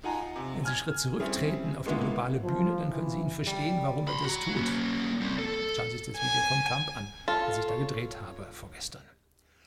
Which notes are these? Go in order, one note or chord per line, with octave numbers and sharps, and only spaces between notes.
D#4 F4 F#5 G#5 A#5
C3
G#5 F6 G#6
G3 C4 C#4 E4 G#4
G#3 A#3 B3 C#4 E4 F4
F3
E3
G3
B5 C6
F#4 A#5
A#3 C#4
G3 C4
A4
G#5
F4 A4
C#5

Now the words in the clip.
Wenn Sie Schritt zurücktreten auf die globale Bühne, dann können Sie ihn verstehen, warum er das tut. Schauen Sie sich das Video von Trump an, was ich da gedreht habe vorgestern.